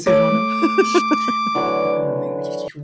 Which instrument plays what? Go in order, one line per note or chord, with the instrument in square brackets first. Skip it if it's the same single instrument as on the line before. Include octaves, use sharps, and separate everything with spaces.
[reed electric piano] A3 [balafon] C#5 [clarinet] D6
[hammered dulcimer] D3 E3 F#3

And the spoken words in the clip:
ces gens-là? Qu'est-ce